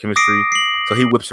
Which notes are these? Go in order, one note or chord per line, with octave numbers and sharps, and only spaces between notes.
D6 D#6 A#6 C7 D7
C7 F#7